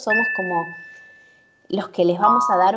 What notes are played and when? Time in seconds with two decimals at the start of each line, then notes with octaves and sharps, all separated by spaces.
0.10 A6 E7
2.24 F5 B5 C#6 D#6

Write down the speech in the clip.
somos como los que les vamos a dar